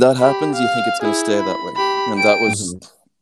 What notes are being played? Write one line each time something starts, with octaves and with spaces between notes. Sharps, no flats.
G4 B5
F5
E4 G#4
B5
G4 B5
G5 D7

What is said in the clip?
that happens, you think it's going to stay that way. And that was